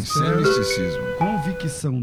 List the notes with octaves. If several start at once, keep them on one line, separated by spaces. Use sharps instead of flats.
D#6
A4
G4 B4 F6
C#7
G#5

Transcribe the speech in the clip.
se sem esperam, misticismo. convicção